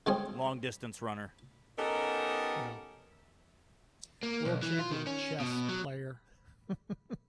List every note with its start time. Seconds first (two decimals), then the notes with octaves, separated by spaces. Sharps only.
0.06 D3 G#3 C4 C#4 G#4
1.78 B3 C#4 D#4 G4 A4 A#4
4.23 A#3
4.45 B1
4.63 E3
4.79 F4
4.92 D#3
5.07 C#4
5.40 B2
5.69 F#3